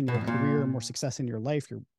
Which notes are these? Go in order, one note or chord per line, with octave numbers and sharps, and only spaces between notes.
B2
A2
F2
A#2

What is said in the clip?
in your career, more success in your life, your